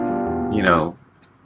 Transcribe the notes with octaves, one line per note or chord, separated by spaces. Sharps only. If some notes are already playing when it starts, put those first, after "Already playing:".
Already playing: B2 D4 F4
G3
E2
E2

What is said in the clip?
you know,